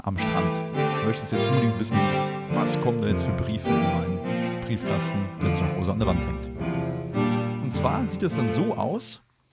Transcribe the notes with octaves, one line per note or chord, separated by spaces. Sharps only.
G2 E3 A3 E4 G4
D3 A3 C4 G4
A2 G3 A#3 F4
G2 D3 G3 C4 G4
D3 F3 A#3 D4
F2 C3 F3
C3 E3 A#3 D4 G4
A#2 F3 C4
E3 G3 C4
F2 D3 F3
C2 A#2 G3
E2 C3 F3
A#2 G3 D4
F2 D3 G3
A#2 F3 A3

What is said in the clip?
am Strand, möchtest jetzt unbedingt wissen, was kommen da jetzt für Briefe in meinen Briefkasten, der zu Hause an der Wand hängt. Und zwar sieht es dann so aus,